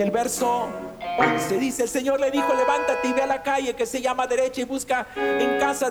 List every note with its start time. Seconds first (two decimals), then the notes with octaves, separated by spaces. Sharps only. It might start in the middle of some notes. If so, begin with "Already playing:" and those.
0.38 F#2
1.02 C5 F5
1.20 C3 D#3
2.36 B4 E5 G#5
5.17 B3 C#4 G#4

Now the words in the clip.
el verso 11 dice, el Señor le dijo, levántate y ve a la calle que se llama derecha y busca en casa